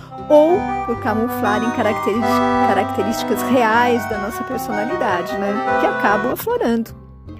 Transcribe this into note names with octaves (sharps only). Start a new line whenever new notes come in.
C4
D#4 G5
B3
G4
G4
B3
B3
F#4 D#6
D#4
G4 C6
G4
B3 E5
G4
C4
C4
D#4 E5
B3
F#4
D#4
A3 F#5
G5
A3 F#5
F#4
F#4
C4
D#4 F#5
F#4 D#5
B4
F#4 D#5
E5
G4 D#5
C5
C4
A4
A3 B4
A3
F#4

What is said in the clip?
ou por camuflarem características reais da nossa personalidade, né? Que acabam aflorando.